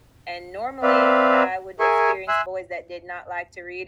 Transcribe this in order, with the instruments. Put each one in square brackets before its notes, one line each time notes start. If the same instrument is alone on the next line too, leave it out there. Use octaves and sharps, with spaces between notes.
[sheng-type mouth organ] C4 B4 D5 E5 F5
G#4 A#4 E5 G#5 C#6
E5 G#5 C6 E6 F#6